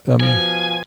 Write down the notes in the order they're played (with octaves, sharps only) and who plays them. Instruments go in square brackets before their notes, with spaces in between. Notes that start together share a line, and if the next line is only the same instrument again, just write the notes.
[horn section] B2 F3 [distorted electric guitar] G#5